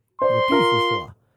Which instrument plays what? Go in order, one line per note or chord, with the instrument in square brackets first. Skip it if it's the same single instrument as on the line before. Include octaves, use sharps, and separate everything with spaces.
[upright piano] C5 D5 [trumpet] C6
[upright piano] F4 A#4 A#5